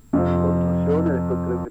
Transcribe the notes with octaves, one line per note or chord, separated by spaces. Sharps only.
F2 C3 F3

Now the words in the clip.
Construcciones, después creo que